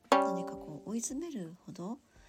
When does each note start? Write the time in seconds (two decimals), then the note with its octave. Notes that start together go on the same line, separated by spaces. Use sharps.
0.12 G3 C#4